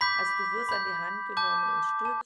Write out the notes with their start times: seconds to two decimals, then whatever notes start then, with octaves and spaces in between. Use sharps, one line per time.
0.01 B5 D6 G6 B6
0.69 B5 G6
1.37 A5 D6 G6
2.05 A5